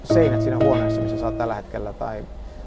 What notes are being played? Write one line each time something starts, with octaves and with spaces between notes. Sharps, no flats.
A2 D#5
A2 D#5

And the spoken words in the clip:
seinät siinä huoneessa, missä sä oot tällä hetkellä, tai,